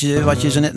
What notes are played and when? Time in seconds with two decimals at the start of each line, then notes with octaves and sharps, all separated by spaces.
0.16 B2
0.23 F#2
0.30 G#2
0.36 B2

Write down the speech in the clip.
je, wat je zo net